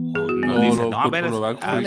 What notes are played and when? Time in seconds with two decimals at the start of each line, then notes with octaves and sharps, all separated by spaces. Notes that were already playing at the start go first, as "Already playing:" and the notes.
Already playing: E3 B3
0.15 E3 G#4
0.29 F#4
0.43 B3 F#4
0.56 A3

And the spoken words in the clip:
nos dice, no, a ver,